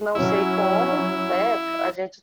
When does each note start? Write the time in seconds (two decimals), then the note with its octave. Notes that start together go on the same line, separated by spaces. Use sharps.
0.15 F#3 C#4 E4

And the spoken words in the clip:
não sei como, né? A gente